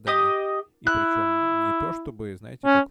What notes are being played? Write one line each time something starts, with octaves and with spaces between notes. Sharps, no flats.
G4 D#5 D#6
E4 F#6
C#4